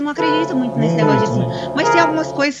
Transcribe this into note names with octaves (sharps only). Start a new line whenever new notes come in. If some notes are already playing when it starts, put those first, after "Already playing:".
D2 C#3 F3 A3 A4 B4
A4 B4
G#4 A#4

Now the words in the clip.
não acredita muito nesse muito, negócio de signo. Né? Mas tem algumas coisas